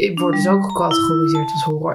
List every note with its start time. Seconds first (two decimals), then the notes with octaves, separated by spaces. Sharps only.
0.17 D4
0.33 G3
0.70 A#5
0.91 E4
1.35 A5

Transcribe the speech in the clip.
wordt dus ook gecategoriseerd als horror.